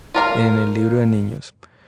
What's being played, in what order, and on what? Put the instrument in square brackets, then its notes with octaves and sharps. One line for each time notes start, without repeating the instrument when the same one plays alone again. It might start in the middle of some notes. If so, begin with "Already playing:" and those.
[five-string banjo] F4 A#4 F5